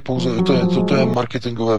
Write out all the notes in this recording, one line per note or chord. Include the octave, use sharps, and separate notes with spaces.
F3
F#3
F3
F#3
G#3
A3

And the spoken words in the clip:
pouze, to je, to, to je marketingové